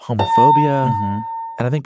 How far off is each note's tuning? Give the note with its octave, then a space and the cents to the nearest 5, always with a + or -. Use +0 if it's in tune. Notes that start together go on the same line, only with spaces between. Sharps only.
A#5 -45